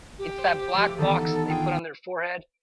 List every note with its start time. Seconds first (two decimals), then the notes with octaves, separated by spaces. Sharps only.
0.19 G4
0.38 C5
0.74 F3 A3
0.98 D#3 E3 B3 A4
1.49 D4 F4 G#4 G5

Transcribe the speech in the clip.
It's that black box that they put on their forehead,